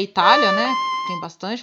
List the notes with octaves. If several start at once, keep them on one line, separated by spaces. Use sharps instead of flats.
D5
C6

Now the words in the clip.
Itália, né? Tem bastante